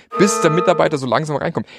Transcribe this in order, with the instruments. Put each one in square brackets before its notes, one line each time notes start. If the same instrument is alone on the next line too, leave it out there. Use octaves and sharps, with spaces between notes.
[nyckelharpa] A3 [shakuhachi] A#4 [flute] D#6